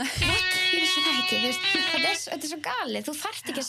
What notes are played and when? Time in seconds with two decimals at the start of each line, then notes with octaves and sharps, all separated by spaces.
0.23 F4
0.30 F#4
1.64 G4
1.76 F#4
1.87 E4
1.98 E4